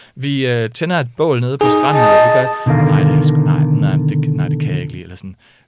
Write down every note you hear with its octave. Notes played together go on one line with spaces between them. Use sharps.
D#4 G#4
D#5 A5
B2 D3 D#3 A#4 F5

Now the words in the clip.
vi øh, tænder et bål nede på stranden, eller vi gør, nej, det, er, nej, nej, det, nej, det kan jeg ikke lide, eller sådan.